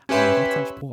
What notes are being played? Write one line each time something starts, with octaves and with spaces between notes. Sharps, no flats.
C#4 G4 B4 E5 C6